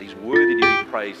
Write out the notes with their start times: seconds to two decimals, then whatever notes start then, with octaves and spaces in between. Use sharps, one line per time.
0.33 F4 A6
0.62 G4